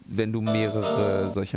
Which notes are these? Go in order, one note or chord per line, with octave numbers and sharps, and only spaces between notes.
E3 A3 D4
D#3 F#3 G3 A3 A#3 D4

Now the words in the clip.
wenn du mehrere solche